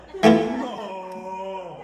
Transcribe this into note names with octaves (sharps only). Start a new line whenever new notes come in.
E3 A3 B3 E4 F4